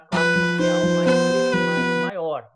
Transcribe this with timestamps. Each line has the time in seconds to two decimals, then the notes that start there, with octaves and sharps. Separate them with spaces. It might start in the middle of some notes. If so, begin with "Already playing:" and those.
0.12 F3 B4
0.36 F3
0.59 D#4 C5
0.83 F3
1.06 B3 C5
1.30 G4
1.53 F3 B4
1.77 B3